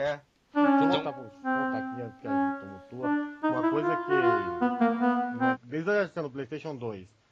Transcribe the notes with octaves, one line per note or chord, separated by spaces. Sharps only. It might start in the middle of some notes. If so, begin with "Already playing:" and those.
D4
C#4
C4
C#4
D4
D#4
E4
F4
F#4
F4
B3
A#3
B3
C4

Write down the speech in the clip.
Deixa eu Então- voltar, pro- voltar aqui antes que a gente tua. Uma coisa que. né, desde a geração do PlayStation 2